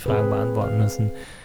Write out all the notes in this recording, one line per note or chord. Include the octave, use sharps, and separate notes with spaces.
C4 G#4 B4
F5